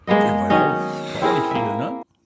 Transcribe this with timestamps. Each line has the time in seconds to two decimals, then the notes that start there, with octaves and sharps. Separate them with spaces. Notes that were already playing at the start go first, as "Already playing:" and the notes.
0.07 G#3 A#3 B3 D#5
0.50 D#3 F#3 C#4 D#5
1.22 C4 E4 G#4 A#4
1.51 A#3 E5